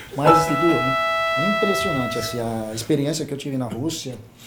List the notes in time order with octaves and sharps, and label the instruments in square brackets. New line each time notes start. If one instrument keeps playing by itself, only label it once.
[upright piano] B4 G#5 E6 [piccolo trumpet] E5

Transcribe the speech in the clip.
Mas, Edu, im- impressionante. Assim, a experiência que eu tive na Rússia